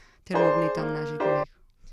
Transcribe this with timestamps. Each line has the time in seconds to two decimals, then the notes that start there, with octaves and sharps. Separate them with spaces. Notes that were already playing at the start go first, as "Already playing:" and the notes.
0.33 D4 G#4 C5
0.77 A#3
1.20 D4 G4 C5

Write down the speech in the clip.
ter uma bonita homenagem comigo.